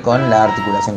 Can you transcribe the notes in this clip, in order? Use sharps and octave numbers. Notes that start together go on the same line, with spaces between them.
E4
A#5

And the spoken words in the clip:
con la articulación